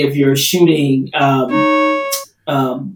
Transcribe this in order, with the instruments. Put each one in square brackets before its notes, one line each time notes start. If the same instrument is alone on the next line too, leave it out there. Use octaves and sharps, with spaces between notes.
[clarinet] D#4 [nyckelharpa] C#5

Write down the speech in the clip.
if you're shooting. Um, um,